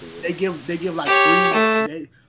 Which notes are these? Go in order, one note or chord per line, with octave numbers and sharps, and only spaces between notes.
G4 C#5
A3